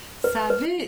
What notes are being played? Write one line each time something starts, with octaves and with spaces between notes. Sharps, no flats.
B4
B4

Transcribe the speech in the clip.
ça avait